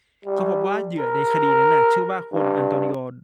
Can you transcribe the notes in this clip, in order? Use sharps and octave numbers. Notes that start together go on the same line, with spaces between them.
G3
A#4
G2